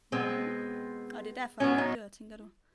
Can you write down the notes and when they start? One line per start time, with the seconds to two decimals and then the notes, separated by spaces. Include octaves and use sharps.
0.12 B2 G#3 B3 C4
1.60 A2 F#3 B3 C#4
1.78 D#4